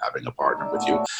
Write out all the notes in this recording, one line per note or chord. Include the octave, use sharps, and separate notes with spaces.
D#4
D5 E5 A5
A#2 A3 B3
E4 F#4 C#5 D5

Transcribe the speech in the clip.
Having a partner with you,